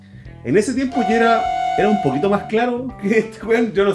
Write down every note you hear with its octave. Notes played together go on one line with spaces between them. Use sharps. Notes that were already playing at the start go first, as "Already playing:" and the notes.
F5 F#5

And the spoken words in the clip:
En ese tiempo yo era, era un poquito más claro que este weón, yo no